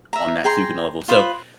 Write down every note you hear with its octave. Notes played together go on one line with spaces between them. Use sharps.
E5 A#5
G#4 G5 A#5 C6
F4 B4 C5 D#6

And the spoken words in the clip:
on that Sukuna level. So,